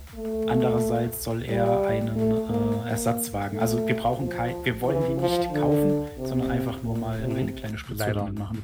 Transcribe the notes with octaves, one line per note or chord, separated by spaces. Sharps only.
A3
G3
A3
A#3
A#3
A3
F3
E3
F3
D3
C3
A#2
C3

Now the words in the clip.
Andererseits soll er einen äh, Ersatzwagen, also wir brauchen kein, wir wollen die nicht kaufen, sondern einfach nur mal mhm. eine kleine damit machen.